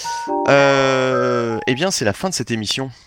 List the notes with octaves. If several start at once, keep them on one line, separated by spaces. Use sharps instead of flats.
A#5 F#6
D4 F4 G4 D5 G5 A#5
C#5 D#5 G#5 B5 C#6 A#6
C#5 D#6 E6 G6
G#5